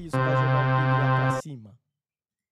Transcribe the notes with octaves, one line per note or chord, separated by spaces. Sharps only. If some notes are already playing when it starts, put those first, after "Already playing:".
C3